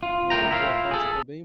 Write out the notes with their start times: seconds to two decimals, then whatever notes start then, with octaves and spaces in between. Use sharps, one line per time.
0.03 F4
0.30 A2 A#4 G5 A#5
0.51 E4 F4 F5
0.91 G#4 A4